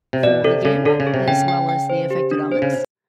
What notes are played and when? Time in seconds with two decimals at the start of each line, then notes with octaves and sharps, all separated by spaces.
0.13 C3
0.23 B2 D5
0.44 C3 A4
0.65 C#3 A4
0.85 D3 A4
1.00 C#3
1.07 G#4
1.14 C3
1.28 C#3 G5
1.48 G5
1.69 G5
1.90 C5
2.11 G4
2.31 D4
2.52 C5
2.62 C#3